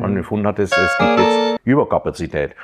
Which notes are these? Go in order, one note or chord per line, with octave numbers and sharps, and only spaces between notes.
C#5 F5
A#3 G#4 D5 E7
A4 A#5 E6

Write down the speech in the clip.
man gefunden hat, es, es gibt jetzt Überkapazität.